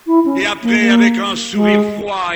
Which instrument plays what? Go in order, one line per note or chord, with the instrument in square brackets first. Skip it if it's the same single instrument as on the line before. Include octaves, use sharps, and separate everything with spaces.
[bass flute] E4
C#4
A#3
A#3
G#3